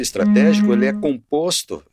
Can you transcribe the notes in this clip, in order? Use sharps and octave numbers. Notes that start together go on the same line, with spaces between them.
G#3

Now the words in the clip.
estratégico ele é composto